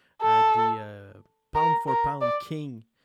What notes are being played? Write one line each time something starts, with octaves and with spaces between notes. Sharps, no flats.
A4
A#4
A#4
D5